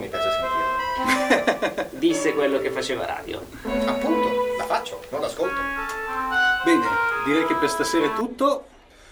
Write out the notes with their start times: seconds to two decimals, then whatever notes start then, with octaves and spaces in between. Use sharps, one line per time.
0.13 E5
0.43 C5
0.79 B5
0.98 C4
1.15 D5
2.08 G3 D4 A4 C#5
3.65 A3 B3 C#5
4.08 B4
5.43 C#4
5.77 A4
6.08 C4
6.32 F#5
6.60 C5
6.85 A#4
7.11 G#4
7.40 E4
7.86 E4
8.00 A3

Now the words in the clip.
mi piace sentirmi? Disse quello che faceva radio. Appunto, la faccio, non l'ascolto. Bene, direi che per stasera è tutto.